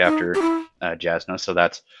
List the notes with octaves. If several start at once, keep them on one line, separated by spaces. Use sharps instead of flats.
D#4
G4
E4